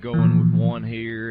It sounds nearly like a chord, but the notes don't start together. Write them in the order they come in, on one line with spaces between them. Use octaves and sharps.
E3 A#2 F3